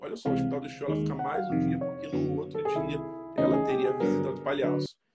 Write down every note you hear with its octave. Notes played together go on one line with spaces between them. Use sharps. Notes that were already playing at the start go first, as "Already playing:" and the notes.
C#2 C3 E3 G#3 C4 F5
D#2 D#3 G#3
F#5
F5
F2 C3 D#3
C#5
F#2 D3 F#3 B3
A4
G#4
C2 C3 D#3 E4
D#2 C#3 E3 A3 C#4 D#4
G#4
G4
G#4
G2 D3 F#3 B3 A#4
D3 F#3 B4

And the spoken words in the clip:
Olha só, o hospital deixou ela ficar mais um dia porque no outro dia ela teria a visita do palhaço.